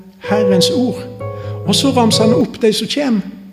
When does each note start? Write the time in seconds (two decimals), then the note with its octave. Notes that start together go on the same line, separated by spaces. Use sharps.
0.24 A2 B4 C#5
0.50 A2
0.73 A2
0.97 A2
1.20 G#2 C#5
1.43 G#2
1.65 E3
1.89 G#2
2.12 B2 C#5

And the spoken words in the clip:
Herrens ord. Og så ramser han opp de som kommer.